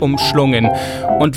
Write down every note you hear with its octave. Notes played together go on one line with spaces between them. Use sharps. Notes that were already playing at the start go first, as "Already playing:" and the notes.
Already playing: E3
G#5
C#3 G5 A5
C4 F5 G5
F5
G#3 E5 F#5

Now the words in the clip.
umschlungen, und